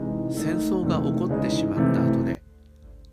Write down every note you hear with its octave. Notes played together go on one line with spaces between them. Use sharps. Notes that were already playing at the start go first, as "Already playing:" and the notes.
Already playing: C3 E3 G#3 D#4
D#3 A3 D#4
E2 C3 D#3 A3
C#3 E3 G#3 D#4
C3 E3 A3 C4 E4